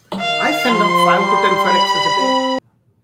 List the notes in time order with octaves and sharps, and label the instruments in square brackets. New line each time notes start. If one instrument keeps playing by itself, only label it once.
[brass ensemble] D#3 [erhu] F5
[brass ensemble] F3 [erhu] C6
[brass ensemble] G3 [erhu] C6
[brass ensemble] G3 [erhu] B5
[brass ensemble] C4